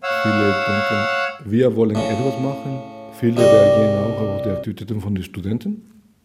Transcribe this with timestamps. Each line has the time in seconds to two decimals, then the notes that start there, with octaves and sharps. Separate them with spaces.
0.03 C#5 F5 F#5 E6
1.95 A2 C#3
3.37 C2 G3 D#5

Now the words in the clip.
Viele denken, wir wollen etwas machen. Viele reagieren auch auf die Aktivitäten von den Studenten.